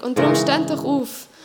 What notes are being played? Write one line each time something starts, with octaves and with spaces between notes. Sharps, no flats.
G#2 C#3 E3 A#4